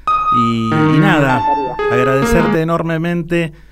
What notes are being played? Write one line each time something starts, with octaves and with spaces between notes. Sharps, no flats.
D#6
D#3
A5
G#4
A#3
G#3